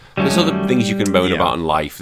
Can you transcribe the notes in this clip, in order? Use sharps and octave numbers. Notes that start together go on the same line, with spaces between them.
F#2 D#3 F#3 G3 A3 C#4
G#3
G3